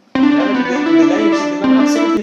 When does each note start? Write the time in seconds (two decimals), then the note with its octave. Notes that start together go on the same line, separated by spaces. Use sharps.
0.15 C4
0.23 D4
0.40 C4
0.54 B3
0.65 B3
0.76 D4
0.86 E4
1.02 D4
1.18 E4
1.32 D4
1.64 C4
1.80 D4
1.96 E4